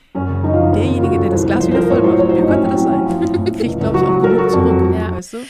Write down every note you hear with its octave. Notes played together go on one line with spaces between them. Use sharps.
F#2 C#4
C#3
F#2 D#4
F3 F4
D#4
D#2 F4
C#3
F4
C#3 F#4
C#3 A4
C2 C5
C2
F3 C5
C5
F3 A#4
A2 C#5
F#3 C5
F#3 C#5
C5
A2 D#4
A2 C#4
F#3 C4
C#4
F#3 C4
F#3 C#4
F3 F4
A2
A2
A2
C#2
C#2
F#3 F#4
F#3
F#3 A#4
A4
F#3 F#4
A4
F2
F#3
F#3
F#4